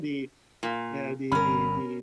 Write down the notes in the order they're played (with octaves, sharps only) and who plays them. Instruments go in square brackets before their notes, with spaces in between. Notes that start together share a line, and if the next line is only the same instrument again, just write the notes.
[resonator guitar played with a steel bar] A#2
[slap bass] G1 [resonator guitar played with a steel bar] C#4 A#4 [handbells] B5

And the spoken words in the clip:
des, euh, des, des,